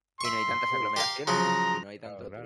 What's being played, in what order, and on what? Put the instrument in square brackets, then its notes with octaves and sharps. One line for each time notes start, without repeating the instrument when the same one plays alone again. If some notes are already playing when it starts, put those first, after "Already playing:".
[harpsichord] E5 C#6 [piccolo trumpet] C6
[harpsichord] G4 A#4 F5
[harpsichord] C#3 F3 F#3 [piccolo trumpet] A#5